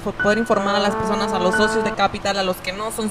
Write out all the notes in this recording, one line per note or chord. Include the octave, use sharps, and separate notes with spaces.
F#6
G3
A3
F#6